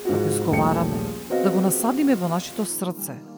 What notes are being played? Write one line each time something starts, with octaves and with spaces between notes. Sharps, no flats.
G#2 F4 F#4
D#1 A#1 A3 G5 C#7
B3 C4 F#4 D#5 F5